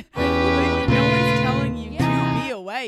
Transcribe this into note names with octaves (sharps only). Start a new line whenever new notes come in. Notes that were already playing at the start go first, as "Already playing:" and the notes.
E2 C#4 G4 B4
D#2 A#2 C#3 A3 F4 B4
C3 E3 D#4 G#4